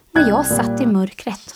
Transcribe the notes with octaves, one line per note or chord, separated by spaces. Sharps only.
C2 F#6 G#6
A#2 G3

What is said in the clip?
när jag satt i mörkret